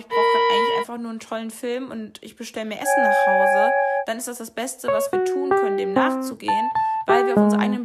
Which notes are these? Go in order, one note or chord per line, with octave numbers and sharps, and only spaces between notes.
A#4 B5
C#5 G5 G#5 G#6
C#5
F#4
G4
C4
A5
A5
G4
G#3